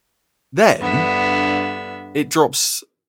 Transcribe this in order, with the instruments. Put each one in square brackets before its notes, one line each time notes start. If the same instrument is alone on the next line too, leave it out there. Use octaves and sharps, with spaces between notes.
[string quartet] G2 D3 B3 E5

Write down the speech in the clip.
Then it drops